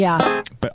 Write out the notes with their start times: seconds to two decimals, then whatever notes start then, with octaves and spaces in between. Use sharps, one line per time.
0.20 C4
0.23 A3
0.26 G#4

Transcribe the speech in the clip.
Yeah. But